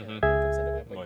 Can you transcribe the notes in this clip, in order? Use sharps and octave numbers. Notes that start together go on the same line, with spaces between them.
C#2 G#4 E5 G#6